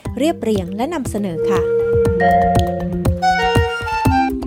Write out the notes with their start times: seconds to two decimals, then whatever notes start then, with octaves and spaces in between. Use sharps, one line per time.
1.35 A#4
2.20 C#5 F5 A#6
3.22 F#5
3.38 A#4
3.68 F6
3.86 A5
4.10 G5